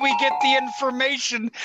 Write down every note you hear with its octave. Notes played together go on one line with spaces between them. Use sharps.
G#5
A#5
A5
F#5
G#5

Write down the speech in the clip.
we get the information